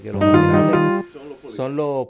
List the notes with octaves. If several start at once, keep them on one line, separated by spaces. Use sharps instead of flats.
G2
D#4
D#3 F4
G3 D#4
D#3 F4